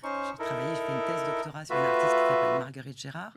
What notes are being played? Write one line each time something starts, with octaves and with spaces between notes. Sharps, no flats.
C#4 D#4 C5 C#6
D#4 E4 A4 A#4
A3 F4 F#4 B4 E5